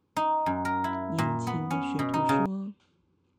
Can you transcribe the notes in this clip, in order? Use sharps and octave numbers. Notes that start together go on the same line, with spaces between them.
D#4
F#2
A#4
E4
A#2
B3
C#4
B2
D#4
C#3